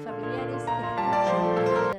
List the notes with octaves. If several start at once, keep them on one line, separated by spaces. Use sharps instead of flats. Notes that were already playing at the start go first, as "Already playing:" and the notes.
Already playing: D3
A#2
A#2
A#2
A#2
A#2 A#5
A#2
G3 A5
G3 D5
F3 C5
A3
A#2 A4
C5
A#2 A#4